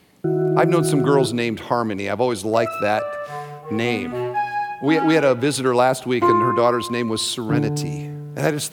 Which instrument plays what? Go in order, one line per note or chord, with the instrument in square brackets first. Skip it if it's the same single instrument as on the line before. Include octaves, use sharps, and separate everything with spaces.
[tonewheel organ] D#3 E4 F#4
[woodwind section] E5
E6
D5
D3
D#3
B3
B2
G#5
C#4
B4
[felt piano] F4
D3